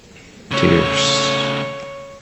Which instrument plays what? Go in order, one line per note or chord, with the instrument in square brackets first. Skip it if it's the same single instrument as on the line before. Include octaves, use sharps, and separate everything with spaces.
[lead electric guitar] C#3 A3 [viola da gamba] C#5